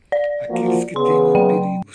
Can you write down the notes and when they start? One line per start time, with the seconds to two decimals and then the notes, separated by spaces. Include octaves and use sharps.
0.12 D5
0.49 F3 A#3 F#4
0.96 C#3 B3 G#4 C6
1.35 F#3 G5